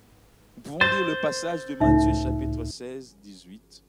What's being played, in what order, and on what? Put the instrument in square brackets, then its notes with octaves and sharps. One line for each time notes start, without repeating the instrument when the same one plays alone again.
[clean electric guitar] C5 [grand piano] A6
[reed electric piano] C#2 A2 [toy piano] D#4 E5